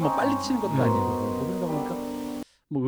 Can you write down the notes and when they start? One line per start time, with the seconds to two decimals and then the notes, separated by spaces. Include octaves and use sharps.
0.01 C4 C#4 D#4 C#5
0.77 B3 F#4 A#4 C5
1.69 D3 G3